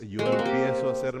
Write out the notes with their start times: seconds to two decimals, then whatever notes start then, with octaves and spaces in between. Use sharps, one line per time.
0.19 G#3
0.26 C4
0.32 F#4
0.39 A#3
0.45 G4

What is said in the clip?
yo empiezo a hacer